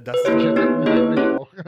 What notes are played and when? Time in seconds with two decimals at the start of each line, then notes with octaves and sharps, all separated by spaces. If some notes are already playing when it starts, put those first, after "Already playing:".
0.14 B4
0.25 A#3 E4 G4 C#5
0.40 B4
0.56 B3 D#4 G4 C#5
0.86 A#3 E4 G#4 D#5
0.97 B4
1.17 C#4 E4 G4 C#5